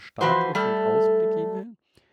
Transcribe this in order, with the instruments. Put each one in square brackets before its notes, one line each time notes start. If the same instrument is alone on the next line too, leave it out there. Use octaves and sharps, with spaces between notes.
[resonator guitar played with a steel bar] E3 F3 F#4 B4 C5
G3 A3 A4